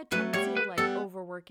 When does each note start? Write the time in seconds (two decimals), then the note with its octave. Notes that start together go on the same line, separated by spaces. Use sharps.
0.12 F#3 A3 B4
0.33 G3 B3 C#5
0.57 B4
0.78 G3 B3 A4